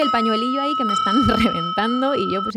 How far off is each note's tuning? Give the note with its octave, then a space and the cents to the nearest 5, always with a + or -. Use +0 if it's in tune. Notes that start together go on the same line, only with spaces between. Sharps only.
E6 -40
E6 +5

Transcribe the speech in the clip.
el pañuelillo ahí que me están reventando y yo pues